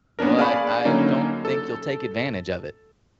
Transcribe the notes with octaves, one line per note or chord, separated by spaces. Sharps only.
A#3 B3 C#4 D4 A#4
G#4 D5 F5 G#5 B5 C#6
D3 F#3 A#3 C#4 D#4
A4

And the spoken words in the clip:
but I don't think you'll take advantage of it.